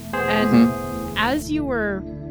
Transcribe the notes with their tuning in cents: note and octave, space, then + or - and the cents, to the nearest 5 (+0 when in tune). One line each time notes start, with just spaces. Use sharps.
B3 +0 G#4 -5 C5 +0